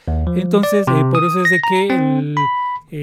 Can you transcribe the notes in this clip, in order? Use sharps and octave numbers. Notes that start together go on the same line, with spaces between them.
D#2
F3
D5
C3
D#6
A#6
A#5
C4
B5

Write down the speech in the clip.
Entonces, eh, por eso es de que el,